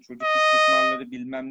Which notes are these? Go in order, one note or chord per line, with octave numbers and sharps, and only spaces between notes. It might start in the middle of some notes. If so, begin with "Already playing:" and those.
D#5